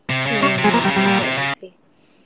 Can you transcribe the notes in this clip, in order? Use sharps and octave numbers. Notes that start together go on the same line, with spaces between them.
C3
C#3
C3 C#4
C3
G#3
F3 A#3
D#3
G3
C#3
C3 G3
A#2
C3
C#3